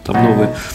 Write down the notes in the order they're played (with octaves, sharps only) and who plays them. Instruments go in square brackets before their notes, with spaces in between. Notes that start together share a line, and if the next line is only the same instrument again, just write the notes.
[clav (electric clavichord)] B2 F#3 B3 D#4 [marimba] F#5
[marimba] D#5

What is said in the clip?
там новое,